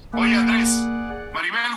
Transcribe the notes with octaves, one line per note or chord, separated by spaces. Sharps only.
A#3 G#4 D5 F#5